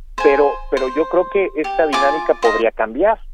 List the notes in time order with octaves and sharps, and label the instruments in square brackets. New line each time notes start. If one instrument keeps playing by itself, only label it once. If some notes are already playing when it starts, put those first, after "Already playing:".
[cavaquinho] C5 G#5
C5
G4
F4 G#5 D6
C5 D#5 F5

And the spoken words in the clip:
pero, pero yo creo que esta dinámica podría cambiar,